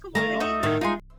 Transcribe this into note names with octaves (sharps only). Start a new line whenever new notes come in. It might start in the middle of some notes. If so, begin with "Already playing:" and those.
A3 F5 A5 A#5
D#4 F#4 E5
A2 D#3
G#3 D#4 F4 G#5 C6